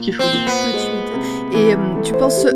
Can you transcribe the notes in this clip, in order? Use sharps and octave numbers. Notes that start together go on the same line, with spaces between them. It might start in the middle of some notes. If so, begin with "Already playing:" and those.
Already playing: A#2
C4
A#2
B3
G#3
C3
E3
A3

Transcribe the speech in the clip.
qu'il faut lire. Bah, tu m'étonnes. Et euh, tu penses.